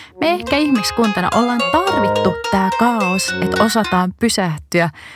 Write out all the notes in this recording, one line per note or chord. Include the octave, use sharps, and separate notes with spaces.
F#3
G#3
A#3
C3 C4 C5
C#3 C#4
G#4
G#4
F5
F3 C#5
G#2 G#3 A#4
A#4
A#4
C5
C5
F#2 F#3 F#4
F#4
F4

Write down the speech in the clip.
Me ehkä ihmiskuntana ollaan tarvittu tämä kaos, että osataan pysähtyä